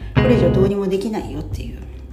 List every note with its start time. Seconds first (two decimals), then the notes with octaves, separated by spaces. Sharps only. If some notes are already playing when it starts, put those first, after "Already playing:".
0.17 C#2 B2 G#3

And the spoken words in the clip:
これ以上どうにもできないよっていう。